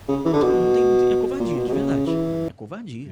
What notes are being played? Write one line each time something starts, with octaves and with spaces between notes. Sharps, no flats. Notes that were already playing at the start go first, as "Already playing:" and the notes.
C#3
E3
D3
B2
A#2
B2
B2
C#3
E3